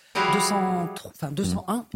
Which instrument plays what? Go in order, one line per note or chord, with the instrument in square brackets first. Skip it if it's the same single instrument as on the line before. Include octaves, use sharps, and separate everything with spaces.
[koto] F3 G3 E4 F#4 G#4 F5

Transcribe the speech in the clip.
200, enfin 201 mmh.